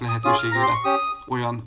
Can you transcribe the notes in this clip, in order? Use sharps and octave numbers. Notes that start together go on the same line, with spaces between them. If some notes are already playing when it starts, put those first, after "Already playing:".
D#6
C#4 F4 G#4 D#6
F6
C4 G4 A#5
C6
C#6
C#4 G4 D#6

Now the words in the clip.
lehetőségére olyan